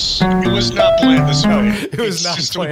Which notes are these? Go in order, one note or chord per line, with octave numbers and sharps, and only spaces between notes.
F#3
A#2
E5
C4
D3
G#3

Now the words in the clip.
It was not planned this No, way. it was It's not just planned.